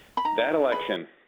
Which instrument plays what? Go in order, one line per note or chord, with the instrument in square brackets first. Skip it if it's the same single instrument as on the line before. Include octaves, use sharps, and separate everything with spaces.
[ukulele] B5
D#4 A#5
G#4 B4 B5